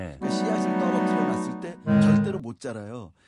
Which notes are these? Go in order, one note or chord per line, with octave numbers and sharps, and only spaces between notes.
F#3 G3 A3 B3 D#4 F#4
F2 A2 D3 D#3 G#3